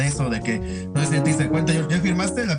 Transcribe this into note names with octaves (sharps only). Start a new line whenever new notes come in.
A4
A#2 G#4
F#3
F#2
C#3 E3
C#4
G#2 D4
D#3 F#3
F#2
D#3 F#3
C#4